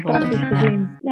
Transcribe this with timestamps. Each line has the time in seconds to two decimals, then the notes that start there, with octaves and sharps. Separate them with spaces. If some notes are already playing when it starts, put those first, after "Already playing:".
0.15 D#4
0.24 B3
0.34 C#3
0.43 C4
0.52 C#3